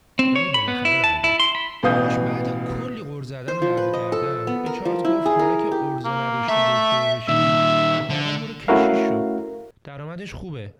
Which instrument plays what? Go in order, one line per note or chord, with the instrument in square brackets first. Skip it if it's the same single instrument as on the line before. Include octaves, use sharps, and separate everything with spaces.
[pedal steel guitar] C4
C#5
B5
B3
E4
A5
E4
C6
B5
[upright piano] A1 B2 E3 F5 D#6 G6
[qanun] C5
F3
B4
D#5
A4
B3
A#4
F3
E4
G#4
A#4
G4
[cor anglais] A#3
[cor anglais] A3 [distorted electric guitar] E5
[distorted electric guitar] A#2 D#3 [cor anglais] E5
[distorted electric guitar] D3
[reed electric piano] A3 C#4 E4 F#4 A#4 F5